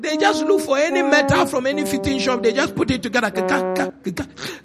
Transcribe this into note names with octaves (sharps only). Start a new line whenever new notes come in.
D#4
C#4
G3
F#3